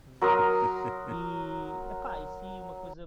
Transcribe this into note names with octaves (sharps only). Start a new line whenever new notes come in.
F#3 A#4 C6 D#6